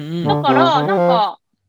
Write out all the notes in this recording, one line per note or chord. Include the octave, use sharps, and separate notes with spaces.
D3
C3
D3
G3
F3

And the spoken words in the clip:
うんだから、なんか、